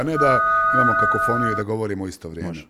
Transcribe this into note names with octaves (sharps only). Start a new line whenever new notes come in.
E5 D#6 F#6